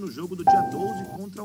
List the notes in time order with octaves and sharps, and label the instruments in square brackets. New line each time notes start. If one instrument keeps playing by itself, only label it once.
[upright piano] G5